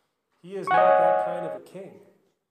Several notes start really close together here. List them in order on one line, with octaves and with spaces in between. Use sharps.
C#6 F#5 G#5 D#5 C#5